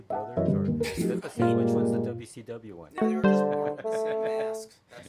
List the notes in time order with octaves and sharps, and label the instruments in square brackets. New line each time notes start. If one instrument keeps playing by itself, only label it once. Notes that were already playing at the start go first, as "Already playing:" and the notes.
[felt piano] E5 F#5 A5
F#2 E3 C#5 D#5 E5
G2 D3 G3
D#2
A#4
F3 F#3 A3 D#4 G4
[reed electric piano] G2 A#2 F4 [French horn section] G3 G#3 A#3
[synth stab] A3 F#4
[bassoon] D3 [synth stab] G3 C5
[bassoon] A3